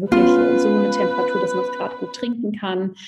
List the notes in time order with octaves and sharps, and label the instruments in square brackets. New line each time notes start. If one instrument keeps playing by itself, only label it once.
[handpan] B3 C#4 [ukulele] F4 [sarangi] B4